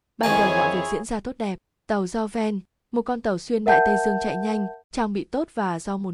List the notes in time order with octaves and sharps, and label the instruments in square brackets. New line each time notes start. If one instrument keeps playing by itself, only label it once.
[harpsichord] F2 D#3 A5 [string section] E4 F4 C#5 [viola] G#4 [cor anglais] G#5
[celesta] A#4 E5 F#5 A5 G6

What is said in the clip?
Ban đầu mọi việc diễn ra tốt đẹp, tàu do Ven, một con tàu xuyên đại Tây Dương chạy nhanh, trang bị tốt và do một